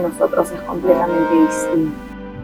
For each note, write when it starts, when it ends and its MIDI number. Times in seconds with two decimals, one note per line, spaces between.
0.16 0.66 74
0.81 1.01 52
0.81 1.01 57
0.81 1.01 60
0.81 1.01 61
0.81 1.01 64
0.81 1.01 66
1.05 1.73 63
1.05 1.73 70
1.05 1.73 72